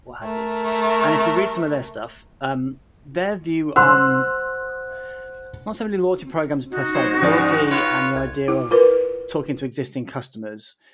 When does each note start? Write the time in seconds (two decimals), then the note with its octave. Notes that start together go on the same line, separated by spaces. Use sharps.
0.23 A3 A#4
3.76 C5 F#5 C6 E6 F#6
6.70 D#4 F#4
6.94 F#3 C5
7.23 G#2 F3 C#4 D5
7.71 F4 B4 C#5 G#6 E7
8.15 C2 G#6
8.48 E4
8.71 F4 A#4 B4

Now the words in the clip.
what have you. And if you read some of their stuff, um, their view on not so many loyalty programs per se, but loyalty and the idea of talking to existing customers,